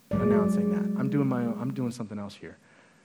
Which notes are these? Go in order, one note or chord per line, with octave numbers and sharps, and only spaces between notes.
F#3 G#3 D5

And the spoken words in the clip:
announcing that. I'm doing my own, I'm doing something else here.